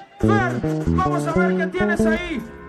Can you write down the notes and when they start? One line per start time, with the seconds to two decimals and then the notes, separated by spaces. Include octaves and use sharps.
0.23 A2
0.40 B2
0.64 D#3
0.87 E2
1.05 D3
1.36 F#3
1.80 G#3
1.99 A3